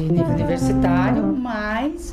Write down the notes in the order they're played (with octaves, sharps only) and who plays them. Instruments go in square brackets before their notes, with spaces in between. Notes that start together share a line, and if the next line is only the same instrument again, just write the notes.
[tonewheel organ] F3
[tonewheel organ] C3 E3 [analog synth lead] E4
[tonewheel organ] B2 [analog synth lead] D4
[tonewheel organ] A2 [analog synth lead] D4
[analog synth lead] C4
[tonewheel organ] C3 [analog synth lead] C4
[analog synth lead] B3
A3
G3